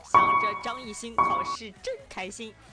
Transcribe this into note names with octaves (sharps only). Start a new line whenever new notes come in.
C#6
C#6